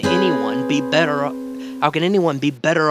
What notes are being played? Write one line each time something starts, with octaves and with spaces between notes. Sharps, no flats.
C4 G#4 B4 C#5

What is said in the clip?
anyone be better? How can anyone be better